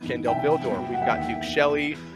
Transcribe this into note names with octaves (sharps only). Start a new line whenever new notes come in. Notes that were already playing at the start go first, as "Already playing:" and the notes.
Already playing: G2 E3 B3 D#4
C3 E5 G5
F#3 B3
F#5
D#2 E5 G5